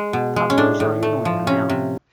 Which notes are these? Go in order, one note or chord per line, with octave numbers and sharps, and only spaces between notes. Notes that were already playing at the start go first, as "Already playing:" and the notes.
Already playing: G#3
B2
G#3
C#4
A2 D4
A2
A3
F3
C3 C#4
C3